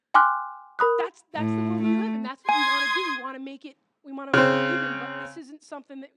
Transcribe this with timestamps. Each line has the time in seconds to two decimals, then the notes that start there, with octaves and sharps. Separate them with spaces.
0.14 G5 G#5 C6 D6 F6 F#6
0.79 A#4 B5 D#6 F#6
1.34 A2
1.82 A3
2.49 G#5 C6 D#6 G#6
4.34 C#3 C4